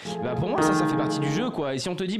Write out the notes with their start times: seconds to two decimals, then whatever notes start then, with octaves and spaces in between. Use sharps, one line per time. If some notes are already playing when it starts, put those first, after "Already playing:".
0.05 F3 A3 G#4
0.58 D#3